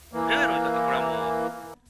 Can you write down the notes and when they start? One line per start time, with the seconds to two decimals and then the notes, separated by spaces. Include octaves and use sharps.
0.13 E3 A#3